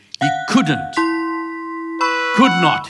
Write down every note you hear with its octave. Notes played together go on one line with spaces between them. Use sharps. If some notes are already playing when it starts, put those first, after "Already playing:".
F5 F#5 F#6
E4 C6 B6
B4 B5 C#6 E6
F#5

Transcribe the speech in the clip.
he couldn't. Could not